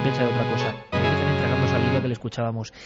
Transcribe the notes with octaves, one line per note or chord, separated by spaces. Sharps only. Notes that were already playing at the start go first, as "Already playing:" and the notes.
Already playing: B2 G#3
A4 C#5
F#2 C#3 G#3 B4 D#5
E4 G#4